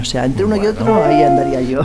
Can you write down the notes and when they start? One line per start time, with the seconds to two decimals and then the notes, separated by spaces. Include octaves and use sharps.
0.87 A4
0.96 E5
1.05 F4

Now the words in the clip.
O sea, entre uno y otro, ahí andaría yo.